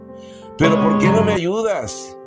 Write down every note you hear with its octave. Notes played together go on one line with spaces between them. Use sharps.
C#2 G#3 C#4 C#5
G2 F#3 G#3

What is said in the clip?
Pero ¿por qué no me ayudas?